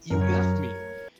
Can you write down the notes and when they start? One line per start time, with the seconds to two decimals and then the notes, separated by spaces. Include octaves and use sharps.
0.10 F#2 A#4
0.21 C#5
0.28 F#3 A#4